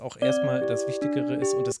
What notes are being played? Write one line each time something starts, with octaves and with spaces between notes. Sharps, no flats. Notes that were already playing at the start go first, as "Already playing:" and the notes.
C4 D5
E4 G4
D4
G4